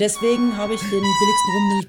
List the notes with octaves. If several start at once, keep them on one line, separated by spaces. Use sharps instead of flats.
G3 A#3 C#4 F#4 C#6
C#6
B5
A#5